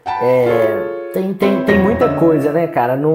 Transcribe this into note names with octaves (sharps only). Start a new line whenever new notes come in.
F#5 G5 A5 B5
F4 G#4 A4 C#5
C4 B4 C#5 E5 C6
E1 F2 C#5 A#6
D3 C#4 D#5 E5 E6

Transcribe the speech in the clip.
É, tem, tem, tem muita coisa, né, cara?